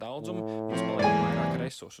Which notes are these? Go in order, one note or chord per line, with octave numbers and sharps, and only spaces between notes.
A2
F3 C4 C#5
E2 G#2 F#3 A#3 G#4 D5 G#5
C3